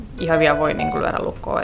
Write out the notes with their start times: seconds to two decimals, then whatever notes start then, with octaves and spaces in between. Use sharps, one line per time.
0.18 B4
0.34 E5
0.49 B4
0.65 B4
0.79 F#5